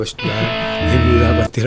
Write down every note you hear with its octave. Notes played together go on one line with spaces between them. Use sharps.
A3 B4
E2 D#4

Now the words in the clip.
a estudar e a miúda a bater